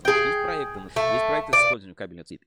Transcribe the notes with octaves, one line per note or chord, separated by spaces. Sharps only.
G#4 G5
A3
D5